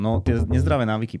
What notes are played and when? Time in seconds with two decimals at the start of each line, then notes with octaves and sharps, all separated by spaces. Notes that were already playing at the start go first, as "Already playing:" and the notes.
0.14 F#2
0.26 F2
0.39 E2
0.51 F2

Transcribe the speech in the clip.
No tie nezdravé návyky.